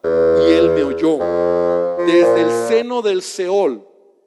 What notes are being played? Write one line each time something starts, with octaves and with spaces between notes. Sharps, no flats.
E2
F2
F3
A#2